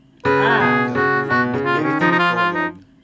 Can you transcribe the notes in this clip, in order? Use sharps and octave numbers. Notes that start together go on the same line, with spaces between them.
C#3 B4
F#4
B2 G#4
C#3 F#4
B2 F#4
C#3
F4
D#3
C#4
F3 D#4
D#4
F4
F4
D#4